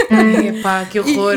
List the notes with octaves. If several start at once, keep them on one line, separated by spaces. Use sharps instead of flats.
A3